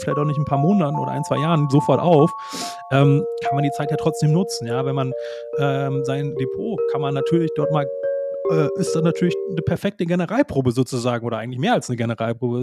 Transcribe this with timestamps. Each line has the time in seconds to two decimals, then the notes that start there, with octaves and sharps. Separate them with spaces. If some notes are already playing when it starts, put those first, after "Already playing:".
Already playing: C5
0.11 C#6
0.53 F5
0.94 A5
1.37 C#6
1.78 A5
2.19 C#6
2.61 F5
3.03 A#4
3.45 F5
3.87 A#4
4.28 A#4
4.70 A#4
5.11 D5
5.53 A#4
5.95 A#4
6.36 G4
6.78 A#4
7.20 A#4
7.62 C#5
8.03 C#5
8.45 G4
8.87 A#4
9.28 G4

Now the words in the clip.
vielleicht auch nicht in ein paar Monaten oder ein, zwei Jahren sofort auf. Ähm, kann man die Zeit ja trotzdem nutzen, ja. Wenn man ähm, sein Depot, kann man natürlich dort mal äh, ist dann natürlich eine perfekte Generalprobe sozusagen oder eigentlich mehr als eine Generalprobe.